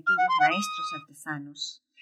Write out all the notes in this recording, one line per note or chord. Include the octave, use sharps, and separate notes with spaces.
F6
F#5
C6
F#5
D#6